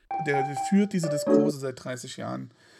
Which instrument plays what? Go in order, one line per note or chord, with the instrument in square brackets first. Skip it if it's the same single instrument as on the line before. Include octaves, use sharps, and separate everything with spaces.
[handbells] G5
G5
G5
D5
A3 D4 F#4 A4 C#5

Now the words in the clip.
Der führt diese Diskurse seit 30 Jahren.